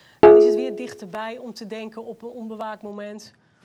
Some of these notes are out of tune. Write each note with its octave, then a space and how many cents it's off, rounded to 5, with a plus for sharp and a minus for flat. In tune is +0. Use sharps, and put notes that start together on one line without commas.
F4 +0 G#4 +15 E5 -25